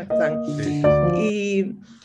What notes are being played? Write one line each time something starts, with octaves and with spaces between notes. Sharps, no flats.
A#3 D#5
A#3
D3
D3
D2 D5
F3